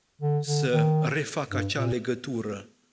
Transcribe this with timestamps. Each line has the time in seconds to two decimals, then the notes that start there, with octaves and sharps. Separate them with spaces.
0.21 D3
0.46 D3
0.71 D#3
1.49 G2
1.74 A#2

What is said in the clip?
să refacă acea legătură